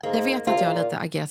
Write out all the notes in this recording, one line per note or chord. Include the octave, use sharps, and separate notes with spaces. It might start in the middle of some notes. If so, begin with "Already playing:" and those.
G#2 A#3
C3 F4
A#2
G#2
A#2